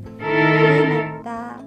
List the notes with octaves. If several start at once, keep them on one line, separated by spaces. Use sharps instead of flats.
D#3 E4 A4 A#4